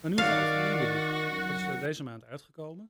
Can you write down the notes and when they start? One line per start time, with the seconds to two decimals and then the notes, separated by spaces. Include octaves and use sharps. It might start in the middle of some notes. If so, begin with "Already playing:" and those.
0.18 D#3 F#4 D5 F5
1.31 F#2 F#5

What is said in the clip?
Maar nu even over je nieuwe boek. Dat is eh, deze maand uitgekomen.